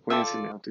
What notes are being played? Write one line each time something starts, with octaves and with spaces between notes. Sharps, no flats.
F4 A4 D5 E5 G5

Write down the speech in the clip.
conhecimento.